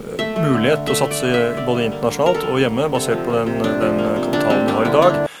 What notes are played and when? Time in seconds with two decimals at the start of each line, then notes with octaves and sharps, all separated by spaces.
0.19 A3 E5
0.36 A3
0.53 D3
0.70 D3
0.87 A3 E5
1.05 A3
1.11 D5
1.22 D3
1.34 E5
1.40 D3
1.57 D3 D5
1.74 G3
1.92 A#3
2.09 D3
2.26 D3 A#4
2.34 A4
2.43 G3 A#4
2.60 A#3
2.78 D3
2.95 C3 A4
3.12 F3
3.30 A#3
3.46 C3
3.64 C3 D4
3.81 F3
3.99 A#3
4.16 C3
4.33 D3 D4
4.50 G3 C4
4.68 A#3 D4
4.85 D3 E4
5.02 D3 D4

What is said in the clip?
mulighet til å satse både internasjonalt og hjemme, basert på den, den kapitalen de har i dag.